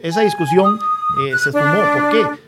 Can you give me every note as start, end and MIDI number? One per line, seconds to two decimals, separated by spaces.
0.10 0.60 80
0.63 1.22 87
1.31 1.46 90
1.53 2.31 62